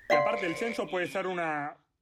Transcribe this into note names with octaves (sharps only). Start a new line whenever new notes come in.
D5 F5 F#5 C6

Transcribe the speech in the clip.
Y aparte, el eh, censo puede ser una,